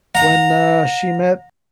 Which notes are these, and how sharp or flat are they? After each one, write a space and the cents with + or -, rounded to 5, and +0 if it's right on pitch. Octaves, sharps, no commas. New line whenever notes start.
F#5 -45 A#5 -10